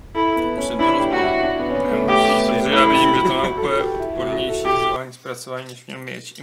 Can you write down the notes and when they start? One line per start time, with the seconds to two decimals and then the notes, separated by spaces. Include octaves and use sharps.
0.15 E4 A4
0.36 B3
0.57 C#4
0.79 D4 E4
1.00 G4
1.11 F#4
1.22 E4
1.43 D4
1.59 B3
1.70 C#4
1.75 B3
1.91 A3
2.08 A3 G4
2.29 B3
2.50 G4
2.72 E4 A4
2.94 G4
3.14 F#4
3.36 F#4
3.57 A4
3.74 F#4
3.79 G4
4.00 E4
4.17 F#4
4.32 F#4
4.48 A4
4.64 G4 A4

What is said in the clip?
musím to rozbalovat. Nemusíš, protože já vidím, že to má úplně odpornější vizuální zpracování, než měl měč i